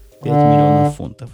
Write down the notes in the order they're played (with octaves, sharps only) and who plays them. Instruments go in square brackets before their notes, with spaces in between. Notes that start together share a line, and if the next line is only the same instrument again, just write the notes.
[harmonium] D3